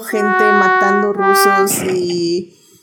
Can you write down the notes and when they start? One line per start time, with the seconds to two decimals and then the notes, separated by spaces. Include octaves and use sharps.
0.11 F#4
1.17 G4